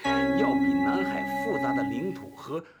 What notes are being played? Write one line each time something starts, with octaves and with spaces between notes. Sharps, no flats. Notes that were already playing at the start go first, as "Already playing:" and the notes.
C2 C#4 G#5 B6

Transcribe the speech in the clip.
要比南海复杂的领土和